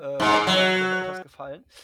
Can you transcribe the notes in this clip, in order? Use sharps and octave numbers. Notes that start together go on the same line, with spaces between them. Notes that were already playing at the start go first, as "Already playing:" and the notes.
G#2
F#3